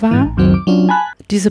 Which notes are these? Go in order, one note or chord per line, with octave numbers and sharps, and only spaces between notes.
G#2 E3
A1
C#2 F#2 D#3 F#3 C4
D6
F#3 C#4 D4 F4
G#5 A5 B5 F#6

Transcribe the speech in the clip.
war, diese